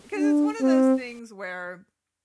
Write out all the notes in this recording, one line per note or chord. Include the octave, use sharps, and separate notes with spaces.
D4
C4